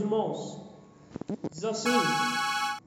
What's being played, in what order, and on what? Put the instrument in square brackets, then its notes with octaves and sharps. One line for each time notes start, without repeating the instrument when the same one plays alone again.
[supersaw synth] G#5 C#6 E6 F#6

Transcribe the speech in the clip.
irmãos? Diz assim: